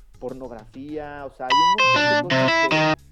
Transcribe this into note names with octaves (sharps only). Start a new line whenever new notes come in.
B5
C5
D4
C3
E4
D#3